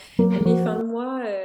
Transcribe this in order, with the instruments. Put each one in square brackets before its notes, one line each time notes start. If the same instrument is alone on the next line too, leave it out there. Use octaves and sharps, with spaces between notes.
[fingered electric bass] F#3 [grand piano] A#3
[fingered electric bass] F#3
[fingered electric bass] F3 [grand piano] F#4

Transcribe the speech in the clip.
les fins de mois